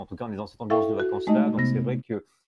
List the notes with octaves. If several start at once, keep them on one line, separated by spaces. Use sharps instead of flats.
E4 A4 E5 F5 G5 C#6
F#4
G#3 A3 D#4 D#5
C3 B3 A#6